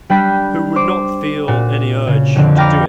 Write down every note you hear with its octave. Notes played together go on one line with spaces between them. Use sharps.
G3 D4 G5 B5 F#6 B6
C5 D6
A#2 F#4
C#3
F2 D3 C4
F5 G5 A#5 B5 D6 F6